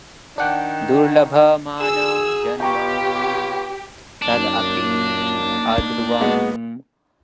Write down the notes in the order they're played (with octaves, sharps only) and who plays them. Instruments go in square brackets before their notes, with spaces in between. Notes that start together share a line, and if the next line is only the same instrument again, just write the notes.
[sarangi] D#3 [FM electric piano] D4 F#5 G5
[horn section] D#4 F#4 G#4 [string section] E6
[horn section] B3 F4 C#5 [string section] G4 [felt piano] G5 A#5 C#6
[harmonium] F#2 F#3 [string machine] A#3 D#4 [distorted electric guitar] D4
[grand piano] G#3 B3 D#4 [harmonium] F#4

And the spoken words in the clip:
दुर्लभ मानव जन्म तदपि अध्रुवम्